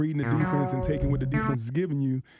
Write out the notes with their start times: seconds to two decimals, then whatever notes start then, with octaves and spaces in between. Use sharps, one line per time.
0.23 A#2
0.40 F#3
0.83 A2
1.02 C3
1.34 A3 B3